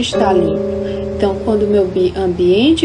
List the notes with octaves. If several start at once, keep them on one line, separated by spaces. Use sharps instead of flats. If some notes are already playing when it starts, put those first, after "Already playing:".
G#3 G4 G#4 C#5 D5